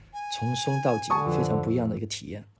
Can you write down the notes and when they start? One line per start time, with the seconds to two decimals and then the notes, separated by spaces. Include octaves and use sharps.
0.14 G#5
1.10 D3 A5 C#6 D#6
1.26 F2